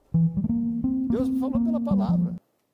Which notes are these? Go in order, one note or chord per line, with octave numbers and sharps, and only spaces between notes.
E3
G3
A3
A#3
C4
A#3
C4
A#3
G3
F3